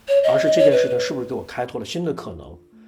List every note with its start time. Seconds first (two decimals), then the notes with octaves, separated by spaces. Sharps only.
0.08 C#5
0.24 D#5
0.46 D#5
0.58 C#5
0.71 B4